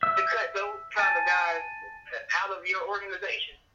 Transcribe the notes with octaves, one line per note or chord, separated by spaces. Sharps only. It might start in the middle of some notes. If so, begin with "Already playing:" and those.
E5 E6
G#5 A5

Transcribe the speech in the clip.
to cut those kind of guys out of your organization.